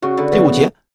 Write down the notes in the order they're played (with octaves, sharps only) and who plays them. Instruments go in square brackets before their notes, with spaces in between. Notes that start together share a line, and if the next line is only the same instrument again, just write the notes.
[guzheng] C#3 [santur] F#4
[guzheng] D3 [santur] B4
[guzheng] C#3 E3 [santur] B3
[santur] B3